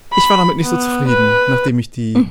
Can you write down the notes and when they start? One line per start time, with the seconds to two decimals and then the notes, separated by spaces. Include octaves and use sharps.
0.13 B5
0.63 B3
1.08 B4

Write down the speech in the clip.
Ich war damit nicht so zufrieden, nachdem ich die Mhm.